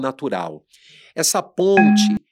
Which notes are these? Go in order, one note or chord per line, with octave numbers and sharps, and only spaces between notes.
G#3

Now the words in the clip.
natural. Essa ponte,